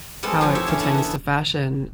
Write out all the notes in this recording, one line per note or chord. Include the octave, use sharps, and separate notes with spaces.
G3 G#3 B3 C4 A4
F3 C4 F4 G4 C#5
D#4 E4 G4 C#5 E5
D3 E3 A3 C#4
A4 F#5 G#5 A5
B3 E5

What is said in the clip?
how it pertains to fashion.